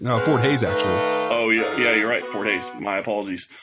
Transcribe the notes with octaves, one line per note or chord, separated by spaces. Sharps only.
G#3 C4 F#4 B4 F5
D#3 A3 C#4 B4 D#5 F5
F#2 D#4 G#4 A4 D5 F5
B3 F#4